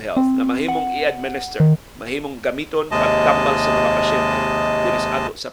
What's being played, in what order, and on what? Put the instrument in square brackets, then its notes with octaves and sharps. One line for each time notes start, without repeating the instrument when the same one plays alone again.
[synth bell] C4
F#5
D#3
[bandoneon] D#2 C3 G#3 D#5 A5